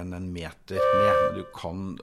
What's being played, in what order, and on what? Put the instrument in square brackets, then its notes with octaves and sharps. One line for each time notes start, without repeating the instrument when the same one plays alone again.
[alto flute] C5 [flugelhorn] D5